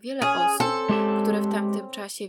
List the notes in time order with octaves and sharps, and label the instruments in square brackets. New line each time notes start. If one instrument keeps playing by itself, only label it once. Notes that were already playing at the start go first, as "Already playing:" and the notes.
[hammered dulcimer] C#4 [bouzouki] G#4
[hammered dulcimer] C4 [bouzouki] A4
[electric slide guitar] G#3 G4 A5